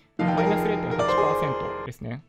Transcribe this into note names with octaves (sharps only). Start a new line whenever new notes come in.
F1 F2 D#3 F5
G5
A#4
G#4
A#4
D5
C5
G#4